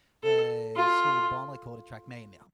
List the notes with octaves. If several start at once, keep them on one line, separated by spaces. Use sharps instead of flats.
A4
F4